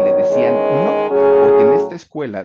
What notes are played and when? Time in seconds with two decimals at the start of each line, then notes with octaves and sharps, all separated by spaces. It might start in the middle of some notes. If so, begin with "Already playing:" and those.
Already playing: D#3 F#3 B3 C#5
0.28 E2 D#3 G#3 C#4
1.08 A2 F#3 C#4 G#4